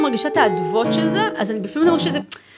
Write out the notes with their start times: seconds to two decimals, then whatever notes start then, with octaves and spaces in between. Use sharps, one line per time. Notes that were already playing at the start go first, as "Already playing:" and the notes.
Already playing: G4 A4
0.35 F#4 G#4
0.84 C#3 E3 A3 C#4 D#4
1.82 G#2 D#3 F#3 B3 D4 E4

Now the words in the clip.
מרגישה את האדוות של זה, אז אני בפעמים מרגישה שזה...